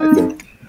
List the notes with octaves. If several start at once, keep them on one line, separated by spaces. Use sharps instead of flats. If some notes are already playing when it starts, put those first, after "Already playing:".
Already playing: D#4
F2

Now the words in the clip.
I think.